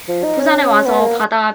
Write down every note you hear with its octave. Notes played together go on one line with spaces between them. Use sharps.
F3
D#4
C#4
B3
A#3